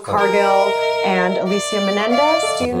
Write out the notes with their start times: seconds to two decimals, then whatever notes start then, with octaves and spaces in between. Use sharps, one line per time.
0.18 A4 A#4
0.39 D#5
0.60 E5
0.78 D#5
0.82 E5
1.30 E5
1.47 D5
2.00 E5
2.11 D5 F5
2.27 D#5
2.43 A4